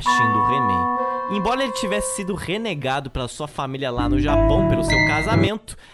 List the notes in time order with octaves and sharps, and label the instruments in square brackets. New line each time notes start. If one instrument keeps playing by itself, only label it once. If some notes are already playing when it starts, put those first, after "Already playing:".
[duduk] B3 [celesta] B5 C#6 A6
[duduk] C5
[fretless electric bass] G1 D4
[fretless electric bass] G#1 [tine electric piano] E4
[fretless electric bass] A2 D3 F#3
[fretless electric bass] A1 [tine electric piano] D#4 B6 C7
[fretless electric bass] G2 B2 D3 [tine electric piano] E3 F#3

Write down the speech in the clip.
Shindo Remei. Embora ele tivesse sido renegado pela sua família lá no Japão pelo seu casamento,